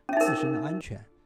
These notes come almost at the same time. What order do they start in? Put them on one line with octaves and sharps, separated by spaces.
C#4 E5 D#4 A#4